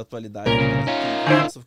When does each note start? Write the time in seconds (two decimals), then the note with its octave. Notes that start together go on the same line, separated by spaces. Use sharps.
0.46 C2 A#2 C#4 A#4
0.60 C#3
0.87 C#4 D#4 F4
1.27 D3 E4 C5